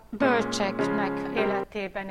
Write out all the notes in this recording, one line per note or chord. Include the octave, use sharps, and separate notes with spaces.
A#2 G#3 C#4
C#3 F3 G#3 C#4
C3 G3 C4 G4 A#4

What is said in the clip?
bölcseknek életében